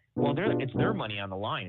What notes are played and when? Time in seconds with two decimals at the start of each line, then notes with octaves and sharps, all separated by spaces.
0.16 B2 B3 D4 F4 G#4
0.45 B2 B3 D4 F4 G#4
0.74 C2 B2 B3 D4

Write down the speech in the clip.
well, it's their money on the line.